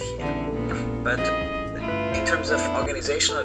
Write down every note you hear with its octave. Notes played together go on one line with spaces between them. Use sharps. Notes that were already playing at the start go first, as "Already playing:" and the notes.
E2 D3
A#2 B3
F2 G#4 D#5
A3 E4 F4
B3 D4 E4